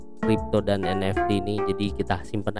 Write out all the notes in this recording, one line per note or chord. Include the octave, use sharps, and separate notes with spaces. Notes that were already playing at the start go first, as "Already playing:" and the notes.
A3
F#4
F4
G4